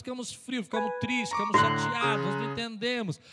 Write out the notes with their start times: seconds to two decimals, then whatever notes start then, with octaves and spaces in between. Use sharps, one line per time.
0.73 B4 G#5
1.31 A#5 C#6 D6
1.54 A2 D3 F#4 A#5 C6 F#6
2.01 C#3 G#4 D#6